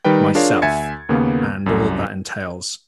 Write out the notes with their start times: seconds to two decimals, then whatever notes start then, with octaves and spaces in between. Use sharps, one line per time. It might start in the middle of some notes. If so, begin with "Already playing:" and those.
0.05 D#3 G3 D#4 B4 G5
0.35 D4 F4 G#4 A#4 C#5 F5
0.62 D2 E5 G#5 G#6 A6 C#7
1.09 D#2 C#3 A#3 B3
1.66 C2 F#2